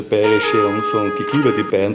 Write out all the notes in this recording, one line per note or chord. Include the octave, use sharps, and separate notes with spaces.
A#4
G#4
A#4
G#4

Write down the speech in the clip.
bayerische Anfang. Ich liebe die Bayern